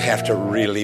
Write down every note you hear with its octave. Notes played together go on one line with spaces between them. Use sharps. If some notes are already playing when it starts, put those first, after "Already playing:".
Already playing: A#2 F3 A#3 F#5
E5
D#5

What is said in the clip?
have to really